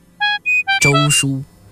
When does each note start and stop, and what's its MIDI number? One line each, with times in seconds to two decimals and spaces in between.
0.20 0.36 80
0.46 0.60 99
0.67 0.78 79
0.80 0.92 98
0.93 1.09 76
1.09 1.20 101